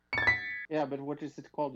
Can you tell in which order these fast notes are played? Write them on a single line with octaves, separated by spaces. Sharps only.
C#7 A6 G#6 B6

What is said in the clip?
Yeah, but what is it called?